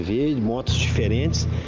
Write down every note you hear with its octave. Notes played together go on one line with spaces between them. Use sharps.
E2 G2 A#2 D3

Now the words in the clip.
ver, motos diferentes